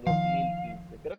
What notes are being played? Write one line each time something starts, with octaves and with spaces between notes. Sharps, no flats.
D#3 F3 F5